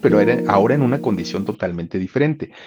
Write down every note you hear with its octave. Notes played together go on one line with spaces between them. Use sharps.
F3 A#3 D#4 A#4